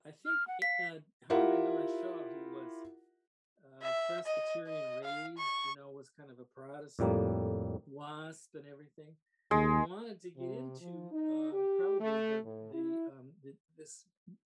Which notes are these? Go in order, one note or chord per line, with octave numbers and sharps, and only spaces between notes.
F6
F#5
F5 B6
E4 F4 G4 A#4 E5 F#5
E5
D#5
D#5
F5
C#6
F2 A2 G3 A#3
D#2 G#3
C3
F3
D#4
G4
A3
A2
E4